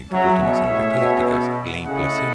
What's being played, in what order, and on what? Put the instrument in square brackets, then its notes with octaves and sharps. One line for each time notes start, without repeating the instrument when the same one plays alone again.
[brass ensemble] F#3 [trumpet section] C#4 G#4 C#5 E5
[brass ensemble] B2
A2
B2
[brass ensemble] C#3 [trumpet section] A3 E4 A4 D#5 F#5